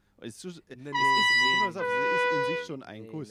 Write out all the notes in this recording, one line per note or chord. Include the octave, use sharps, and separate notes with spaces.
B5
B4